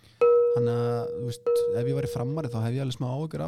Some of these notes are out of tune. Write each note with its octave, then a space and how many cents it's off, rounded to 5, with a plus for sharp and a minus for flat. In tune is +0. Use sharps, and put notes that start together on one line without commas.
A#4 +45
A#4 +35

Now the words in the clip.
Þannig að þú veist, ef ég var í framari þá hef ég alveg smá ágjör